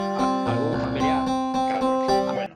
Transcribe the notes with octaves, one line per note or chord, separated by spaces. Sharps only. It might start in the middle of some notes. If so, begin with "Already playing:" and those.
Already playing: G3 F4
C4
A#2
C2
C4
C4
C4
C4
G3 G4